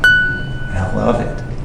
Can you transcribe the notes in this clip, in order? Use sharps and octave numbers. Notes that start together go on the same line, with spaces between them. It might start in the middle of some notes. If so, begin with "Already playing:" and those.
F#6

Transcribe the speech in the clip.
And I love it